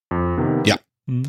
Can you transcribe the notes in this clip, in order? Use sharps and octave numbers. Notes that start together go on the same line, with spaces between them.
F2
C3 D#3 B3